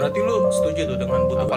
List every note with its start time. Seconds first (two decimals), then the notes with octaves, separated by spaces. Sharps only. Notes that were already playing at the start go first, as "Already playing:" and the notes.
Already playing: G2 F#3 A3 C5
0.11 G2 C5
0.28 C5
0.36 F#3 A3
0.44 D5
0.61 E2
0.85 D3 F#3 A3
1.09 E2 C5
1.34 D3